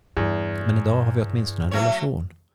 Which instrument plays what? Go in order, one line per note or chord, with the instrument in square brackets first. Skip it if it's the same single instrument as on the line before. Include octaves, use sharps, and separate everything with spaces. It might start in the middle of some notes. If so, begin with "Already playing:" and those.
[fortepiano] E2 [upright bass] G2
[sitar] F#3 A3 C#5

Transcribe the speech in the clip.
Men idag har vi åtminstone en relation.